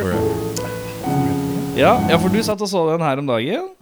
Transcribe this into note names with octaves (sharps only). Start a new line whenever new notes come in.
A1 A2 F3 A4
G#4
A4
B4
F2 C#3 F3 F#5
A1 G#2 F3 F#5